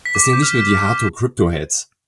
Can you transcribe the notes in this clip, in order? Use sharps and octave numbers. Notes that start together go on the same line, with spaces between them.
B6
D6
E7
G6
F6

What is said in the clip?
das sind ja nicht nur die Hardcore-Crypto-Heads.